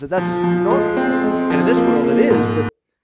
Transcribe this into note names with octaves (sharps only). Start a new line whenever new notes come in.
F3
F3
G#3
C4
G#3
F3
A#3
A#3
G#2